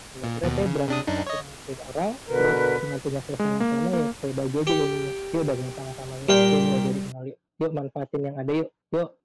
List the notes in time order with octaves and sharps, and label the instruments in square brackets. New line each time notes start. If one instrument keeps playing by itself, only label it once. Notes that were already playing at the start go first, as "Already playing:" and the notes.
[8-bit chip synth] A#2
D#2 B2
C#3
C3 D4 D#6
F#2 D4 D#4
C#5 D#5
[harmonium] B2 D3 A#4 [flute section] B4
[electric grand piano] G#3
A#3
A#3
[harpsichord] G4
[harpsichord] A#2 F5 G5 [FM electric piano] G3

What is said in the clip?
Dan akhirnya saya berani untuk akhirnya ngumpulin orang, terus dengan punya keresahan yang sama ya saya bagi aja ilmunya. Yuk dagang sama-sama yuk, yuk mulai dari nol yuk, yuk manfaatin yang ada yuk, yuk